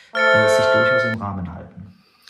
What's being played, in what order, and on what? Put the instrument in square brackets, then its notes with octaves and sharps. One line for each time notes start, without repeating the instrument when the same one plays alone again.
[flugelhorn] A3 [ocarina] C5 [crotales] F6 A6 C#7